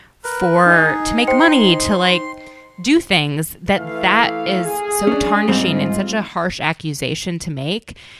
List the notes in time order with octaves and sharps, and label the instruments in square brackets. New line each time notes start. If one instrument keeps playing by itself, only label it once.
[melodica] A#4 B4
[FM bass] D#4 [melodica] G#4
[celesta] C5 G5 C#7 [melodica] C6
[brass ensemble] E3 A3 F5
G#4
[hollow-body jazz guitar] C#4 D4
[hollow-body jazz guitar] G#2 G3 C4 [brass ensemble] G#3 F4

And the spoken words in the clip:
for to make money to like do things that that is so tarnishing and such a harsh accusation to make